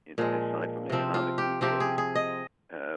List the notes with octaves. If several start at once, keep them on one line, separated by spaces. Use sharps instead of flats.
A#2 F3 G#3
C3 F3 C4
F4
G4
C3 F3 C4 G4
G#4
G#4
D#5